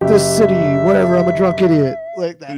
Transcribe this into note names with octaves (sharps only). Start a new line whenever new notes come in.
F#1 G4 E5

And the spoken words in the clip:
this city. Whatever. I'm a drunk idiot. Like that.